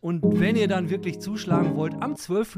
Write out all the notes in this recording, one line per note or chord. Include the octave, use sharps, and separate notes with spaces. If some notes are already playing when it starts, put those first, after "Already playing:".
G#2 F3 G#3
D#3 G#3 C#4 G4